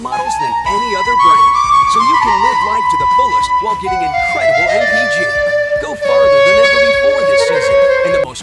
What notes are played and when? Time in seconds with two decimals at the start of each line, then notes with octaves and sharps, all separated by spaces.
0.11 G#5
0.25 A5
0.38 A#5
0.65 B5
1.19 C#6
1.37 C#6
1.54 D6
1.72 C#6
1.86 D6
1.99 C6
2.13 B5
2.21 A5
2.26 A#5
2.43 B5
2.61 C6
2.66 B5
3.86 F#5
4.13 F5
4.40 E5
4.53 F5
4.67 D#5
4.80 D5
6.01 D5
6.05 C#5
7.08 D5
7.11 C#5
7.39 A#4
7.47 B4
7.53 C5
7.61 C#5
7.88 C5
8.01 C#5